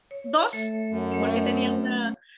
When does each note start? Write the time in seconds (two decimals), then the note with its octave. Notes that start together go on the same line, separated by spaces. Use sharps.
0.11 C#5
0.53 A3 A4 E5
0.90 F#2
1.12 A3 C#4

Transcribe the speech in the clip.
dos, porque Sí. tenía una,